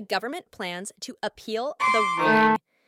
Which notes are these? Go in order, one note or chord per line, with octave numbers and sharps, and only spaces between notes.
C6 D6
D#3 A3